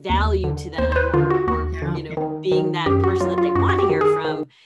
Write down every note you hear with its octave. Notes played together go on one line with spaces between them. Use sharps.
D#2
D3
D#2 C5
C5
B4
D3 F4
F#4
D#2 F#4
D3
D#3
D#3
F#2 G4
F#4
F#3 F4
F4
F#2 F#4
F#4
G4
D#3
G#4
D#3